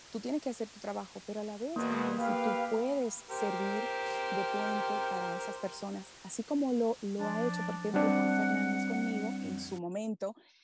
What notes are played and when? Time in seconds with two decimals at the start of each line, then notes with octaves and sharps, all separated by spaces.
1.76 E2 B2 A#3
2.18 G4 B4 F5
3.30 G4 A#4 C5
7.18 F3 D4
7.94 G3 C4 D4 F#5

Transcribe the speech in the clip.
Tú tienes que hacer tu trabajo, pero a la vez también si tú puedes servir de puente para esas personas, así como lo, lo ha hecho, por ejemplo, Juan Fernández conmigo en su momento,